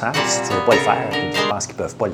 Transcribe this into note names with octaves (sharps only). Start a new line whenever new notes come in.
A#2 G3 A#3 C4 F#4 F#5
B3 C#5
C#3 A4 A#4 C#5 A#5
D3 A#4
G3 G#3 A#4 C5 F5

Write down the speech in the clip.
si tu ne veux pas le faire, puis je pense qu'ils ne peuvent pas le